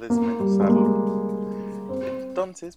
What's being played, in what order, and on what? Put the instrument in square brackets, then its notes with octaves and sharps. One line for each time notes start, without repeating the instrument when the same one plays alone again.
[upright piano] A#3
G3
G#3
A#3
C4